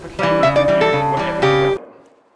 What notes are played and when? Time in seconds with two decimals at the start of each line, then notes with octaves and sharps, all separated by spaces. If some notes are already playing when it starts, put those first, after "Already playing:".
0.19 E3 G3
0.43 C#3 E5
0.56 D5
0.68 E3 G3
0.81 A4
0.93 C#3
1.17 E3 G3
1.42 C#3 G4